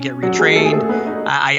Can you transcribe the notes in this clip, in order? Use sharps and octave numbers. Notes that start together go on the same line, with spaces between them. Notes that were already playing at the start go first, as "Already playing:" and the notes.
Already playing: C#4
F#3 F#4
G#3 G#4
A3 A4
G#4
A3 A4
B3 B4
D#4 D#5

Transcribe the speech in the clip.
get retrained. I,